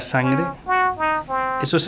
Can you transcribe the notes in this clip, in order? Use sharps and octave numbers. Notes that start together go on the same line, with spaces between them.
C#4
F#4
D#4
C4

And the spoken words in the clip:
sangre? Esos